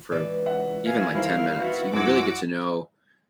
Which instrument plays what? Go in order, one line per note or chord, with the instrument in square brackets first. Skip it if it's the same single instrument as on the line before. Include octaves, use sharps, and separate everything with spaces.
[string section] C#2 [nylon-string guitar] E3 B4 D5
[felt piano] E5 F#5
[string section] E4 A#4 [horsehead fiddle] F5 G#5
[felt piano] D#2 G3 C5 [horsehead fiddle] F5
[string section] B3 E4 F#4
[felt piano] F#2 G#6 [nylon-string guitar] F#3 [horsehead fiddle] E4 F#4 [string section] F#5 D6 E6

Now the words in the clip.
for even like 10 minutes. You can really get to know